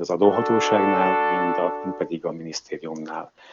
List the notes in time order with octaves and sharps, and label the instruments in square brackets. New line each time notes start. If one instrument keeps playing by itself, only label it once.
[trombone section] D4 F#4 A4